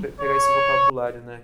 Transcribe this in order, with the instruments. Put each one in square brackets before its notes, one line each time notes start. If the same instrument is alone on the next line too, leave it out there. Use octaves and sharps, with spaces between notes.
[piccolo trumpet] C#5